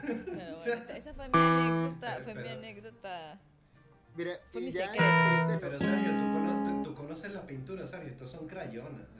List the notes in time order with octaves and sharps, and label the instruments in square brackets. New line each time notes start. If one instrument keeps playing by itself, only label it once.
[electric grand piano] E3 D6
[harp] E3 [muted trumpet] A#4
[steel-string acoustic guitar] G#3 C#4